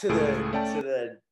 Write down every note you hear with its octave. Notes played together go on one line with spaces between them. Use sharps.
C#2 A2 A3 G#4 A4 D7
A3 C#4 D5 G5 A5